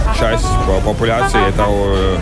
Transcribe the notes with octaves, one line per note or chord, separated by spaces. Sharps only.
A3
E4
E4
F#4
G4
G4
F#4
B3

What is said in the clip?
часть популяции, это